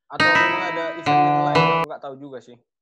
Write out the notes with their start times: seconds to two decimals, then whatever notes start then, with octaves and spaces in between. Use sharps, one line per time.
0.20 D#4
0.35 E4
1.06 D3
1.55 E3